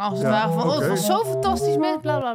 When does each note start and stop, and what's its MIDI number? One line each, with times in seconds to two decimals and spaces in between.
0.10 0.23 48
0.23 0.36 57
0.41 0.59 52
0.62 0.71 53
0.73 0.86 47
0.89 1.01 52
1.02 1.14 56
1.21 1.43 48
1.44 1.56 39
1.60 1.79 49
1.79 1.95 63
2.02 2.19 47